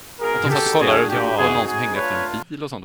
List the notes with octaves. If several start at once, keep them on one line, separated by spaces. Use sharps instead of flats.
G#3 B3 D#4 F#4 G#4 A#4
G4 A4
A3 D4 F#4 G#4
G4
C4 D#4 F#4 G#4
G#4
A3 D4 F4 B4 C#5